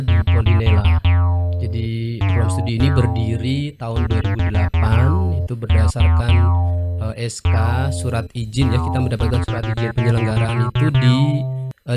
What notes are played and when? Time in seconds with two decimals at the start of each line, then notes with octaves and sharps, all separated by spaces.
0.08 F2
0.27 F2
0.46 F#2
0.66 F2
0.85 E2
1.05 F2
2.21 G2
2.29 F#2
2.37 F2
2.44 F#2
2.80 F2
3.96 E2
4.11 F2
4.24 G2
4.39 F2
4.54 F2
4.74 E2
4.92 F2
5.70 E2
6.00 E2
6.29 F2
7.45 F2
8.61 F2
8.74 E2
8.87 F2
9.20 E2
9.34 F2
9.48 A2
9.63 A2
9.77 A#2
9.98 B2
10.17 A2
10.37 A#2
10.49 A#2
10.56 B2
10.75 B2
10.94 C3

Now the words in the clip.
di Polinela. Jadi program studi ini berdiri tahun 2008 itu berdasarkan eh, SK surat izin ya kita mendapatkan surat izin penyelenggaraan itu di eh,